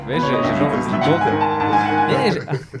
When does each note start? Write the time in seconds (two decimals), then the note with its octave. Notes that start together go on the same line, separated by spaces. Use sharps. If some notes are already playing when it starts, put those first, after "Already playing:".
Already playing: C#2
0.13 B2 B4
0.23 C#5
0.33 D#5
0.44 C#2 E5
0.73 B2
0.93 E5
1.01 G#2 F#5
1.21 G#5
1.31 D#3
1.41 A5
1.60 G#2 A5
1.73 G#5
1.85 D#3 F#5
1.98 G#5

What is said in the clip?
Vieš, že, že, no, to že zničiť bol... Nie, nie, že...